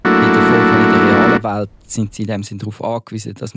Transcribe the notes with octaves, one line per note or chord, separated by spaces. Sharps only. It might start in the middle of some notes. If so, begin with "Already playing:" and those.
F#3 A3 A#3 D4 E4 F#4